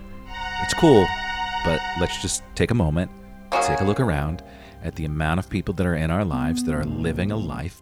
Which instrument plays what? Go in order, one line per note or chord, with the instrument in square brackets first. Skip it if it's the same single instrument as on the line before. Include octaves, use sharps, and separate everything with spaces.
[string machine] F#5 A#5
[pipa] A#3 C#4 F#4 G#4
[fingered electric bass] B3
G#1 C#2 A#2 D3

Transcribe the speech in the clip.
It's cool, but let's just take a moment, take a look around at the amount of people that are in our lives that are living a life